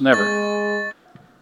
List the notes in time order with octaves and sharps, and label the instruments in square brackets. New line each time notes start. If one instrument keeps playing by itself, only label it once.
[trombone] G#3 [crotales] C#6 A6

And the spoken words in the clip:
Never.